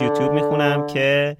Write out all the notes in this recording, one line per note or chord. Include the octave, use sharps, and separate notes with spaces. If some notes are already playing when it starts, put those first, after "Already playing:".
Already playing: D3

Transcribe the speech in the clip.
یوتیوب می‌خونم که